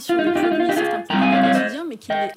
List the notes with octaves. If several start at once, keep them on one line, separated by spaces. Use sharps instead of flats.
F4
D#4
F4
D#4 G4
F4
D#4
F4
D#4 G4
F4 G#4
G2 D#3 G3 C4 G5 A#5
F5 G#5
C#5 F5
C#5 F5
C5 D#5
D#5 G5